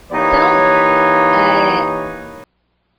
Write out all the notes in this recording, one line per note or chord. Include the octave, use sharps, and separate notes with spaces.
E3 A#3 D#4 G4 B4 C#5